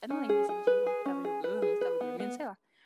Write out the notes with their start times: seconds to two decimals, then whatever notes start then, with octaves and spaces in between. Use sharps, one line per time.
0.10 C#4
0.29 G#4
0.49 G#4
0.67 B4
0.86 G#4
1.06 C#4
1.25 G#4
1.44 B4
1.62 G#4
1.81 B4
2.01 B3
2.20 B3